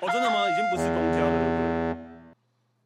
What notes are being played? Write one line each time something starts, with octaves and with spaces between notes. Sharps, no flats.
F5
E2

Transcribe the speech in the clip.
哦，真的吗？已经不是公家的就对了。